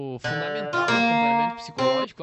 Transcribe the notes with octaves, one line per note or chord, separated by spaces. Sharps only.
D3
F4
A#3
C4